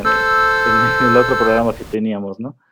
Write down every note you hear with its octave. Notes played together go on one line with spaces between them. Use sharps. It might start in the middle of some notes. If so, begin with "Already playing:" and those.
A4 C5 E6